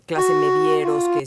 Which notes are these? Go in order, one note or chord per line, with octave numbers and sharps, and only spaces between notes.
F#4
F4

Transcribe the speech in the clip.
clase medieros, que